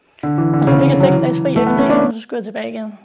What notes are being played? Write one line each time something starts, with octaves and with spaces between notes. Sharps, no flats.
D3
E3
D3
C#3
D3
F#3
E3
A3
B3
C#4
D4